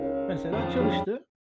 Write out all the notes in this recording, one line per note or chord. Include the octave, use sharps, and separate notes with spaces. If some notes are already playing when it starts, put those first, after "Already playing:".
Already playing: C#2 C#3 D#4 A#4 C#5 F5
F2 F3
G2 G3 G#4 C#5 G5